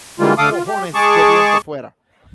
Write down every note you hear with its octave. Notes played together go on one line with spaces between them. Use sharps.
D3 E3 G3 G#3 A#3 F4
D3 A3 A4 F5 D6 D#6
F4
G4
G#3 G#4 A5 C#6 D6